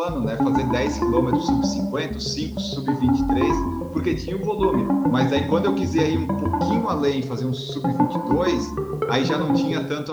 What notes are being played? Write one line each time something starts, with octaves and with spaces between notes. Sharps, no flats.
A1
D3
C#3 C#4
D2 D4
D2 E4
D2 D4
D2 F4
C#3 E4
F3 D4
D2 C#4
G3
G3
C#3
D2
C#3
D2
G3
C#3
C#3 D4
F2
C#4
G1
C#4
F2
F4
G1 E4
F2
F3
F2
A1
E3
E3
A1 E4
G3 F4
G3 C#4
E3 D4
E3 C#4
F2 D4
G3
G3 C#4
F2
D3 D4
F2
G3 E4
F2 E4
D4
F3 C#4
D4
F3
E2
C#3
C#3
C#3
C#3
C#3
F3 C#4
F3 D4
F3 E4
D2 D4
D2 F4
D2
D3 G4
D3
A4
C#3 A#4
F3
E4
F3
C#4
F3
C#3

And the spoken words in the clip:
ano, né? Fazer 10 quilômetros sub 50, 5 sub 23, porque tinha o volume. Mas aí, quando eu quis ir um pouquinho além, fazer um sub 22, aí já não tinha tanto